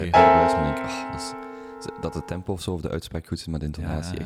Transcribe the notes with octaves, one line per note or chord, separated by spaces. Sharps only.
C4 A4 A#4 E5 G#5